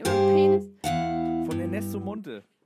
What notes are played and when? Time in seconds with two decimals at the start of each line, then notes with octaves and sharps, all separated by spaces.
0.05 G2 G3 G4 G#4 C5
0.84 E2 E4 F5 F#5
1.51 G2